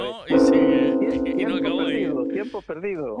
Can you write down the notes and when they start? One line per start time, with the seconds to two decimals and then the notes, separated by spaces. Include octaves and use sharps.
0.30 C4 C#4 E4 A4 B4 C5